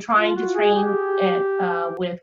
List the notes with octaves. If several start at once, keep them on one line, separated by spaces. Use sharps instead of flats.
F4
F#4
G#4
G4